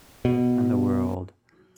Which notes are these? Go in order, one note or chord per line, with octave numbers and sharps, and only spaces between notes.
B2